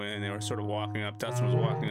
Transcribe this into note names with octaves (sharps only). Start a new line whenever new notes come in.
G#2
B2
D#3
C#3
D#3